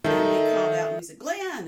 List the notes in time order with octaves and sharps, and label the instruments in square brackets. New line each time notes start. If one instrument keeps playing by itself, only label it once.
[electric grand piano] D#3 D#4 [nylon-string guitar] A4 E5